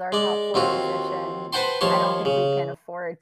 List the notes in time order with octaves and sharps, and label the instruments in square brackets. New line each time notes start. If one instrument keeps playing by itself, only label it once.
[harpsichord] G#3 D5
D#2 C4 F4 F#4
B4 C5 F#5 G5 A5 C6
D#2 F3 C#5 A5 C6
C#3